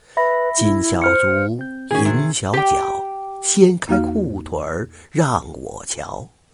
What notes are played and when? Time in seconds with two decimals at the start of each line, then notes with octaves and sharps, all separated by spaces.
0.17 B4 E5 B5 A#6
0.58 E4
1.02 C5 F6 C#7
1.59 C4 G6
1.91 A#2 D#3 C#4 F#4 G#4
2.05 C3 G#4
2.54 G4 G5
3.88 E2 A#3 D#4 F#4 F5 F6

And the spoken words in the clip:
：“金小足，银小脚，掀开裤腿儿让我瞧。